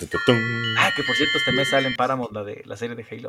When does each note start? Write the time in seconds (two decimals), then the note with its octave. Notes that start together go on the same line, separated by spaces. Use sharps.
0.12 C#6 F6 A6 A#6
0.29 B6
0.64 F#7
0.85 A#6
1.05 A6 A#6 C7 G7
1.77 D7